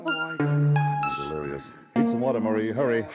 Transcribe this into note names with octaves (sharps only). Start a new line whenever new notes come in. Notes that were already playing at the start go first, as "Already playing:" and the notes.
F6
D3
G#5
E6
A#3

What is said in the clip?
White Fox. I'm delirious. Heat some water, Marie. Hurry.